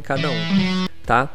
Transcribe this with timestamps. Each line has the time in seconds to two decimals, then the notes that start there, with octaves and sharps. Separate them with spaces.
0.17 E3
0.50 G3
0.59 F#3